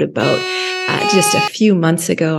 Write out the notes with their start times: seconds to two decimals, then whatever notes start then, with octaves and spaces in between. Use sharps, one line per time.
0.21 F#4
0.98 G#4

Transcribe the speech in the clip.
about uh, just a few months ago.